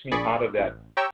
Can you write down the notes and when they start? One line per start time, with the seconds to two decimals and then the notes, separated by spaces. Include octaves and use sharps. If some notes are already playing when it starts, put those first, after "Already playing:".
0.11 A#1 G#4 D5 B5 C#6
0.59 A1
0.97 G4 C#5 G5 A#5 C#6 E6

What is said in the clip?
me out of that